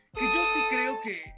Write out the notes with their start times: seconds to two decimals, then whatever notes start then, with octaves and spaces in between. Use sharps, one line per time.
0.17 A4 A5 D#6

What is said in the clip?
que yo sí creo que,